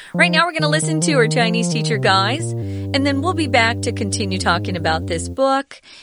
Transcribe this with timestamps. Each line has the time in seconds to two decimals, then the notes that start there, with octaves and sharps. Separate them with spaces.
0.14 F3
0.59 D#3
0.82 D#3
1.02 F3
1.12 D#3
1.41 F3
1.72 D#3
1.94 C3
2.08 G#2
2.17 A#2
2.39 A#2
2.62 G2
4.41 F2
4.55 G#2
4.64 G2
4.79 G2
4.87 F2
5.02 G2
5.09 F2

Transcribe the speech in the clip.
Right now, we're going to listen to our Chinese teacher, guys, and then we'll be back to continue talking about this book